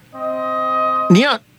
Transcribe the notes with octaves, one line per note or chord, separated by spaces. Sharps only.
C4 D#5